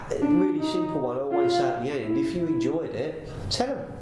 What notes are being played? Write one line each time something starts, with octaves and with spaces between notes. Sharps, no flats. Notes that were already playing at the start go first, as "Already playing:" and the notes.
D4
D#4
F4
E4
E4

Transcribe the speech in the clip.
really simple one. I always say at the end, if you enjoyed it, tell them.